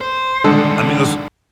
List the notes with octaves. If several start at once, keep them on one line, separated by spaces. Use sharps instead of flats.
C5
D3 D#3 G#3 D4 A4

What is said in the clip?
amigos,